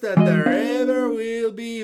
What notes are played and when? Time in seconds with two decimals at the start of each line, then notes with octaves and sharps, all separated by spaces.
0.17 E3 G#3 F#4 D#5
0.46 B3 D4 C5 F5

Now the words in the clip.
that there ever will be.